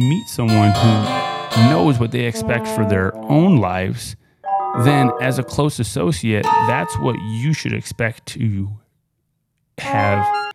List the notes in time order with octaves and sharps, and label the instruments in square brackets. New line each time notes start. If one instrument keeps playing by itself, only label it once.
[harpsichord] A#5
F4 F5 B5
B1 G2 G#4 D#5
F2 D3 C4
A#2 A3 A4 C5 F5 C6
[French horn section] A3
A2
[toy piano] D5 G5 B5
F#4 D#6
E4 F#4 G#4 B4 D#5 E6
A#4 F#5 B5 C#6 D#6
A#4 B4
D5
[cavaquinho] A4 A#5 D#6
[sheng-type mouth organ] C#4
C6
G#4
F6